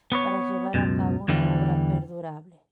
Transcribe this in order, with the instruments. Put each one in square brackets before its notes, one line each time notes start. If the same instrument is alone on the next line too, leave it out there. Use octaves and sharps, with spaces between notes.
[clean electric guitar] B3 B4 C#5
C#2 F#2 B2
E2 D3 E3 G3